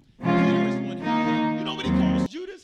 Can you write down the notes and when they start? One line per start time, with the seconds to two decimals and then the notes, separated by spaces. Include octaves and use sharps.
0.21 C3 F3 G#3 C#4 F4
1.02 D#3 A#3 D#4
1.82 D#2 D#3 F#3 C4